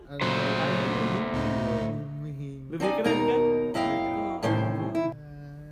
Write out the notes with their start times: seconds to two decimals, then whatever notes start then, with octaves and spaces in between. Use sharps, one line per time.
0.21 A#2 C#3 F#3 A3 A4 C5
1.33 C#2 A2 D#4
2.80 C4 D4 D#4 D5 G#5
3.04 D#2 B2 D#4 A#4 A#5
3.74 F#2 E4 D#5 F5 G5
4.43 A2 C3 D#3 E3 C#4 C5
4.95 E4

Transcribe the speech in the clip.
Uncle Ben. Akhirnya booming loh. Booming. Lebih keren kan? Lebih uncle, keren. Uncle.